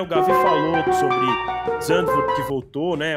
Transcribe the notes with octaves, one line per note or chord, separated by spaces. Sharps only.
F#4
C5
B5
G5
F#4
D6
A#5
F#5
A#4
A4
C5
B5